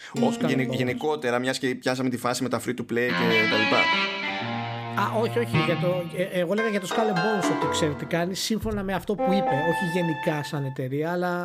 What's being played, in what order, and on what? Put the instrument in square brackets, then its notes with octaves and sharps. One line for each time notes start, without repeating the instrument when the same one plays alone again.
[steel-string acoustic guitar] A#3
[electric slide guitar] F2
E4
C#4
E4
G3
D4 G4
A#2
[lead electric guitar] D#3
[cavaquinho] C5
[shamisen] F3 G#3 A#3 [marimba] E5 F#5 [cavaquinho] D#6
[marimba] A4 [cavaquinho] C5 F5 G#5
[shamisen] D4 F#4 [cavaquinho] E4 C6
[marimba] F#2 A#3 F6 [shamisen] A4 B4
[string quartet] C4
A5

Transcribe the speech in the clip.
Ο, γενε, γενικότερα, μιας και πιάσαμε τη φάση με τα free to play και τα λοιπά. Α, όχι, όχι. Για το, ε, εγώ έλεγα για το Skull and Bones ότι ξέρει τι κάνει σύμφωνα με αυτό που είπε. Όχι γενικά σαν εταιρεία, αλλά.